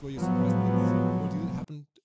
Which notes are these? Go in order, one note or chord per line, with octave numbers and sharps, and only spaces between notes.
A2 F3 F#3 G#3 B3